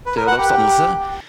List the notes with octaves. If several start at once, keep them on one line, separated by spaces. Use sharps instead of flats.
B4
A#4
F#5
G4